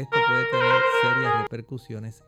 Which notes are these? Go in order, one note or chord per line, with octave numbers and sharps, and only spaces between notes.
A#4
C5
A#4
C5
A#4
G#4